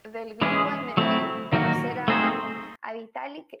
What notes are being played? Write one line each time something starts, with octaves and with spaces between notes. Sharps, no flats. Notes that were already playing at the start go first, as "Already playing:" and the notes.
E3 G#3 C#4 E4 G#4
F#3 A3 C4 E4
D#3 F#3 A#3 D#4 F#4
A3 C4 D#4 G#4 C5